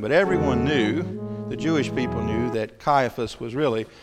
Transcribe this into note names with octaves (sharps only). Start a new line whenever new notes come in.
E2 C#3 G#3 F#4 A4
G#2 F#3
A2 G#3
A2 E3 G#3
E2 B2 F#3 E4 G#4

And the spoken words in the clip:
But everyone knew, the Jewish people knew, that Caiaphas was really